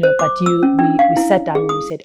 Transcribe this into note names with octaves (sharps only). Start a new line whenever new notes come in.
C5
D6
E6
C#4
D4
F5
E4
G#4
D#6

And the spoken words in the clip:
know, but you, we, we sat down and we said,